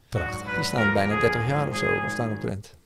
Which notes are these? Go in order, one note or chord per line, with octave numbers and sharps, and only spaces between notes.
G#2 F#3 D4 F#4
G#2 F#3 D4 B4
D#2 D3 F3 B3 F4 A#4
D#2 D3 F3 B3 F4 G#4
G#1 G#2 F3
G#1 G#2 F3 G#4
G#1 G#2 D#3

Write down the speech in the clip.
Prachtig, Die staan bijna 30 jaar of zo, of daaromtrent.